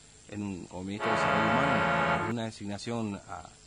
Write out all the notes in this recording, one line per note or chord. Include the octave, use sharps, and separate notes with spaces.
E2 C#3 F3 G#3 A3 C#4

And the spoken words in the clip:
en como ministro de Desarrollo Humano, en, una designación